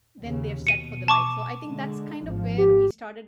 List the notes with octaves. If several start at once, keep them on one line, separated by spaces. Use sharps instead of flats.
D#2 C#3
B2 C#7 D#7
A5 C#6 D6
D3 G#3
G#1 F3
G4